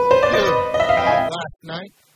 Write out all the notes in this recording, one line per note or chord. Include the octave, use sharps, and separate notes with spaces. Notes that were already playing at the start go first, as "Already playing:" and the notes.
Already playing: B4
C5
D5
D#5
B4
D#5
E5
F5
G5
G#5